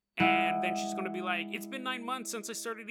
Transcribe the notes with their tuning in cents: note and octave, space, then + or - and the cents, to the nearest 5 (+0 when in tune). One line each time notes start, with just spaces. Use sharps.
G#3 -20 E4 +0 F#5 +0